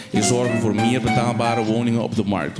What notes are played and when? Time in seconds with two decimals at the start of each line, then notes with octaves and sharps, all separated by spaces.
0.15 F#5
0.21 B2 F5
0.44 D#5
0.49 A#2 E5
0.78 A2 G5
1.06 A2 F#5
1.44 G#5
1.49 G5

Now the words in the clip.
is zorgen voor meer betaalbare woningen op de markt.